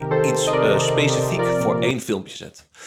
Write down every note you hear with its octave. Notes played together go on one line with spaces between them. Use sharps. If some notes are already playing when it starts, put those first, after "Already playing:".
Already playing: C3 D#3 G4 A#4
D#3 A4 C5
C3
D#5
C3 A#4 D5
C3
C3
C3
F3 A#4 D5
A#2